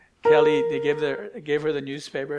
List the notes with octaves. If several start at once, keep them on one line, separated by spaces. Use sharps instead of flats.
A#4